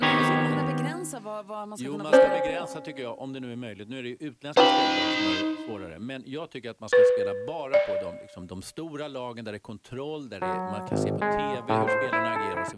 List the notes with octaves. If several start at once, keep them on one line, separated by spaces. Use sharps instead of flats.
D#3 B3 C4 G4 A#4 C#5
C#4 C5 D5
C#4 D#4 F4 G4 B4 C5 B5
B4
D5
F#3
G#1
G#3
A2
C5
E4
A4
E4